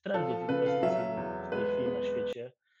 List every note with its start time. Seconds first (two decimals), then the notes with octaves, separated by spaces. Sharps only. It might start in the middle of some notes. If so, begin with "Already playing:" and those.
0.14 F3 A4
0.48 C#3 B4
0.66 F5
0.83 F#3 E5
1.17 E2
1.52 G#3 B4
1.86 B3